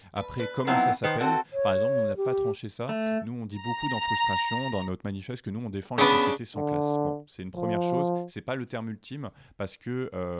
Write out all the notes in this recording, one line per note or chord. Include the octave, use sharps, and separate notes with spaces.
B4
B4
F3 F#3 B3 C4 D#4 E4
D#3 B4 C5
C4 F#4 A4
C#5
G4
A3
A#5
C#3 B3 D4 D#6
D3
F3